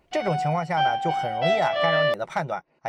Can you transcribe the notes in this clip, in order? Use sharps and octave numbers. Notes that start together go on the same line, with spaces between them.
F#5
G5
F#5
E5
D5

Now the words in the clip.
这种情况下呢，就很容易啊干扰你的判断啊。